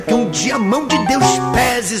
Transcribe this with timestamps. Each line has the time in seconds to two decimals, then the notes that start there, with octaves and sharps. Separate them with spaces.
0.07 D#3 B3
0.51 A#5 C#6
0.89 F2 D#4 A5 A#5 C6 C#7
1.06 G5
1.21 C3 F#4 F#5 G#5 A#5 D6